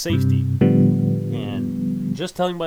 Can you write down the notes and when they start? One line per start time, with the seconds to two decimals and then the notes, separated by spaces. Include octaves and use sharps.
0.10 G2 C3
0.61 A2 D3 F3 G3 B3